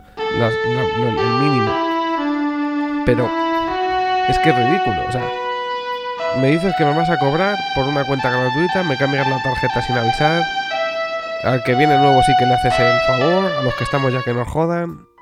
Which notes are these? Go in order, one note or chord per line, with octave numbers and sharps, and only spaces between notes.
A4
G4
E4
D4
E4
F#4
B4
E5
F#5
G5
A5
G5
A5
G5
E5
E5
F#5
E5
D5
C#5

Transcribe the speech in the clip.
el mínimo. Pero es que es ridículo. O sea, me dices que me vas a cobrar por una cuenta gratuita, me cambias la tarjeta sin avisar. Al que viene nuevo sí que le haces el favor, a los que estamos ya que nos jodan.